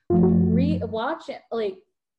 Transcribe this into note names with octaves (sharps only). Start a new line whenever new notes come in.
F#2 F3 A3 F4
F#4